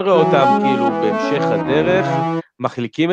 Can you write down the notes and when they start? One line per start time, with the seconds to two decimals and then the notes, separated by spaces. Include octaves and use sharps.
0.13 E3 F#3
0.38 C#4
0.49 G#3
0.61 C#4
0.85 E3 B3
1.10 A3
1.22 C#4
1.34 E3
1.58 D#2 D#4
1.82 C#3
1.94 E4
2.06 E3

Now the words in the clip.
רואה אותם כאילו בהמשך הדרך, מחליקים